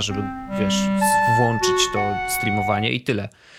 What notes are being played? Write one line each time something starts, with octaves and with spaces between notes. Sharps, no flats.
C4
G3
A5
F#4
F#5